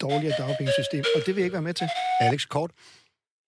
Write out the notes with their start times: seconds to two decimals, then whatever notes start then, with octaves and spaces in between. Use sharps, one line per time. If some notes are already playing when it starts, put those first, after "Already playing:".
0.10 F5
0.30 D#5
0.48 D#5
0.67 C#5
1.04 A#4
1.79 F#5
1.87 F5
1.95 F#5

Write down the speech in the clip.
dårligere dagpengesystem, og det vil jeg ikke være med til. Alex Kort?